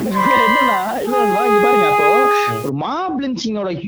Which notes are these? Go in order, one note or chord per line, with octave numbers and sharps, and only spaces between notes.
C5 D5 B5 C6
G#4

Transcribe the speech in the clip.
என்னன்னா இல்ல நண்பா இங்க பாருங்க அப்போ ஒரு மாப் லிஞ்சிங்கோட